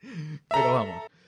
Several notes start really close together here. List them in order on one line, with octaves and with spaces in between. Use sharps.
E5 A#5 A4